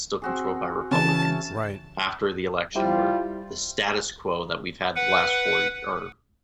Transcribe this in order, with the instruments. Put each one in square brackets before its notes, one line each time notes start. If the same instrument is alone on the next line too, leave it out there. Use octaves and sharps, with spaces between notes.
[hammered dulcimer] C4 F#4 G#4
[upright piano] C#3 E3 [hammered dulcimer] C#4 E5 [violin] A5
[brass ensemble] G3 F4 [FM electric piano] E4 G4 C5
[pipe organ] B4 F#5